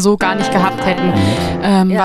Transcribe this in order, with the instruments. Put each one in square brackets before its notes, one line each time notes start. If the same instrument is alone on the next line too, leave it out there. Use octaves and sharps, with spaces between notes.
[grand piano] D3 F3 [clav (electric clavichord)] A3
[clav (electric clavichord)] C4
[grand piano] A#2 D3 [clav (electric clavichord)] C4
[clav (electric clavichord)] C4
[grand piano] C3 E3 [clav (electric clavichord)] C4
[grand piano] D3 F3 [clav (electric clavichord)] E4
[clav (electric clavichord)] F2 [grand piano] C3 E3